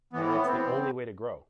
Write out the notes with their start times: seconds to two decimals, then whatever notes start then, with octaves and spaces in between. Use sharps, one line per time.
0.13 A2 E3 B3
0.27 B3
0.46 C4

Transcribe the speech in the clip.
and it's the only way to grow.